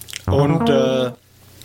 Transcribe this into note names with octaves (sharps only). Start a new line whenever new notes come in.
F#2
D3
E3
A#3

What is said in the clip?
Und äh,